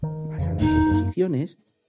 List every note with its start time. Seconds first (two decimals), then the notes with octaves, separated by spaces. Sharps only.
0.03 D#3
0.38 F2 C#3 E3
0.60 D#1 E2 D#3 D#4
0.91 F#2 A#3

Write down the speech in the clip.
basada en suposiciones,